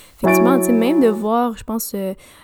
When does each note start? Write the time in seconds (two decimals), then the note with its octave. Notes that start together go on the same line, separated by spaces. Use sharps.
0.24 F#3 E4 G#5 C#6 A6 D7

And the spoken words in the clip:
effectivement, tu sais, même de voir, je pense, euh,